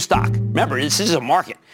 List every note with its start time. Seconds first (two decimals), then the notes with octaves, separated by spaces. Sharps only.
0.14 A2 G3